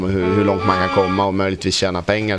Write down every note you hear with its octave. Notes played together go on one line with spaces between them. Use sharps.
A3
C#4 D6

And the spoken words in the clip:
hur, hur långt man kan komma och möjligtvis tjäna pengar.